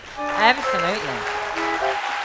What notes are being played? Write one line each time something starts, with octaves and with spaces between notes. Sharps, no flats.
D4 D5 G#5 D6
A4 C5 E6
G#4
E4 G#4
G4 C5 E5 F5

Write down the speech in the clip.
Absolutely.